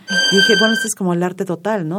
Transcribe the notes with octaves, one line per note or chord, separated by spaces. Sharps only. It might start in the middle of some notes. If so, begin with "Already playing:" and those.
G6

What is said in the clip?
Yo dije, bueno, este es como el arte total, ¿no?